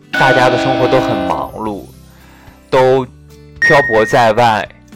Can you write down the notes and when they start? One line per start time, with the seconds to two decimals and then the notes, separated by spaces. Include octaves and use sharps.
0.14 C3 C4 C#4 E4 D#5 F#5
3.62 A#6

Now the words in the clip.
大家的生活都很忙碌，都漂泊在外，